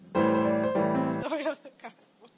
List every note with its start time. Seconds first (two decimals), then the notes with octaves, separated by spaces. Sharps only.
0.15 A1 A2 E3 G3 C5
0.34 C5
0.45 D5
0.63 C5
0.75 A1 A2 E3 G3 D5
0.95 C4